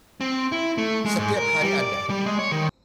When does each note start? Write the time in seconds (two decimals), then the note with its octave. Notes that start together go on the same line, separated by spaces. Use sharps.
0.21 C4
0.52 E4
0.78 A3
1.05 G#3
1.19 G#2
1.37 A#4
1.62 G3
1.80 D5
2.10 G3
2.26 G#3
2.39 C#5
2.52 D#3